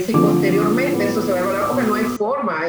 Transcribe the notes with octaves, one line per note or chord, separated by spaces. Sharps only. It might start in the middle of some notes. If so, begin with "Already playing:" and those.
D3 F3 A3 C4 D6
A2 G#3 B3
D6
B2 B3 E6